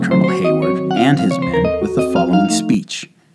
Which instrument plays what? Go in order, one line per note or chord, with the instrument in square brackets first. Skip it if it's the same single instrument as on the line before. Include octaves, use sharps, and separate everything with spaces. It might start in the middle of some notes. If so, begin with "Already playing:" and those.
Already playing: [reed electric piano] C#3 F#3 A3 C4
[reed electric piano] F#3 [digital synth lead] C5
[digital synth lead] C5
[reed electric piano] F#4 [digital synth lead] C#5
[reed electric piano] C4 [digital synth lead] D#5
[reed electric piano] F#3 [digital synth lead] C#5
[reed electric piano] D#3
[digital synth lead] F#5
[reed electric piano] C4 [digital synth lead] F5
[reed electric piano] F3
[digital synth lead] F5
[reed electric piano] C#3 [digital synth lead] C#5
[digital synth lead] C5
[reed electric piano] D#2
[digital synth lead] A#4
[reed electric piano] A4 [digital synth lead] D#5
[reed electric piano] F#4
[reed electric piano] C4 [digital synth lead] D#5
[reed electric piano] F3 [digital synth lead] F5
[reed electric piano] D#4 [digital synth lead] F5
[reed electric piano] A3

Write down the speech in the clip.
Colonel Hayward and his men with the following speech